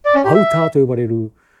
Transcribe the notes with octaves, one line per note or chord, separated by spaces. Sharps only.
D5
C#4
G4
E5